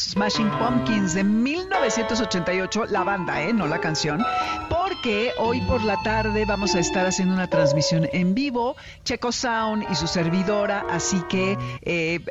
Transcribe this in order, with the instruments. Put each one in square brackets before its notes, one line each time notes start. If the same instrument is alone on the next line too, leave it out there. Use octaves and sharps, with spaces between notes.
[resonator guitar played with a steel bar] B4
D3
C3
D#4
[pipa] A3 C#4 A4 A#4
[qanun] F4 [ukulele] A5 B5
[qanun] A#3 F5 [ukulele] G#4 A4 D#5
[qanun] D4 G4 G#4 [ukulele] C5 A5
[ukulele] B4 C5 F#5 [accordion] E6
[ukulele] D#4 G#5 A#5
[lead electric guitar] C6
B4
[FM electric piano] G2 F3 F#3 [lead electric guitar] A5
[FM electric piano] A#5 C6 E6
A#1
D#4 F4 F#4
[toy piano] E4 C#5 D5 B5
[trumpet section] F5 A#5
[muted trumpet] D4 [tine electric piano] G#4 D#5 G5
[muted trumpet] E4 [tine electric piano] F4 [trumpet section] A#4
[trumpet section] G3 F#4 C#6 [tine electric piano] E5 A#5 F6
[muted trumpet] D#4 [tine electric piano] F4 G#4 A#4
[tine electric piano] B2 [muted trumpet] C#5